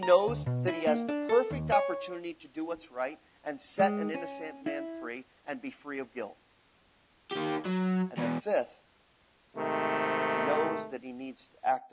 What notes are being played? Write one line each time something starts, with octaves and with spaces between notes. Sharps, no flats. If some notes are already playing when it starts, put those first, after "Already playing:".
A#5
D2
B2
E4
A#3
D4
A4
D#2
C#5
G#3
C#4
E4
D#3 G4
F#3
E2 B2
G#2 C3 D#3 A3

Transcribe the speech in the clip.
knows that he has the perfect opportunity to do what's right and set an innocent man free and be free of guilt. And then fifth, he knows that he needs to act